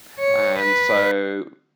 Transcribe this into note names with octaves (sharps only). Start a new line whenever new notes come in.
C#5
B4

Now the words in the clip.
And so